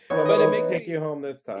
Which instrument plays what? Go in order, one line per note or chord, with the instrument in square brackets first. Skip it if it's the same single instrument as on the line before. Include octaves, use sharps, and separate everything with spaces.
[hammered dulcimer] E3 B3 D#4 [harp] C#5
[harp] D#5
C#5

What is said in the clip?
Someone But it will makes take me- you home this time.